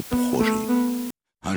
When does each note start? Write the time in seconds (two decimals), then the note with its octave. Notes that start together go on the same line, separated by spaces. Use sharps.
0.11 B3
0.40 A3
0.69 B3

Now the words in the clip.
projet. Un